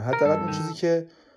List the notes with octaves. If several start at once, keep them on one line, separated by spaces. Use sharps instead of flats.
A#4
G2 A4
D#3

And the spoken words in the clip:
حداقل اون چیزی که